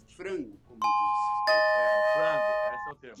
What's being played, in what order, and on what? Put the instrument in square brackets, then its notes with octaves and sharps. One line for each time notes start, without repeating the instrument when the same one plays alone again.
[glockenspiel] G#5 C6
[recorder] D#5 [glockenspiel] A6